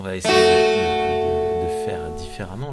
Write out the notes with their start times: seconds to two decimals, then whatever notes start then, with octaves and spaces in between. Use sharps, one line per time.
0.24 A3 F#4